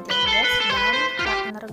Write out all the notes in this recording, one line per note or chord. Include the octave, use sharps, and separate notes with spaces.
B4 G7
A4
C7
B4
G7
A4
C5
B4 B6
C5
B6
F4 G6
G4